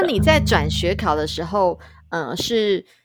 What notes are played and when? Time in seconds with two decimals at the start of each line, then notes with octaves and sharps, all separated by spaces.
0.18 D#2 G#2 G#3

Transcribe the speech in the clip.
那你在转学考的时候，嗯，是